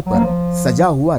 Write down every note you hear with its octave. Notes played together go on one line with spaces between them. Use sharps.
F#3
A#3
F3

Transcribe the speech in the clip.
पर सजा हुआ